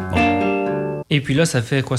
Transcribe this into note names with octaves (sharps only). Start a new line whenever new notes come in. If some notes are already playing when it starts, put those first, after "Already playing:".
Already playing: F#2
A#3 D4
G3
D2